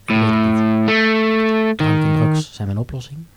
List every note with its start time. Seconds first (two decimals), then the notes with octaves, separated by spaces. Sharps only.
0.10 A2
0.88 A3
1.80 D#3